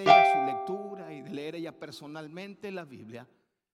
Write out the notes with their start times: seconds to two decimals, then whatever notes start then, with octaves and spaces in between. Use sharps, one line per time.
0.06 G4 E5 F5 G5